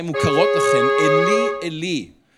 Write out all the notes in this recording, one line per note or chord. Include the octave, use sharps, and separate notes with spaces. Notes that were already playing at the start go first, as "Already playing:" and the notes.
G#4 C#5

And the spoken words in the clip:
מוכרות לכם, אלי אלי,